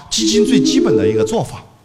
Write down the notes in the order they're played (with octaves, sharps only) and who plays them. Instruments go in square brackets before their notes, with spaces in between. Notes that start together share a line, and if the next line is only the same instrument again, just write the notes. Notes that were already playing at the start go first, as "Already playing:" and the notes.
[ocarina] E4
G#4
C4
D#4
F4
A4
A4
A4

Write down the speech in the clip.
基金最基本的一个做法。